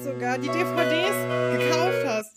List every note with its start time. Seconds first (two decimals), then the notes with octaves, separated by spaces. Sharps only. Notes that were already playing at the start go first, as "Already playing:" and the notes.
Already playing: B2
0.48 C#5 E5
0.75 B4 D#5
1.02 B2 C#5 E5
1.30 B4 D#5
1.57 B4 D#5
1.84 A#4 C#5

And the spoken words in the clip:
sogar die DVDs gekauft hast,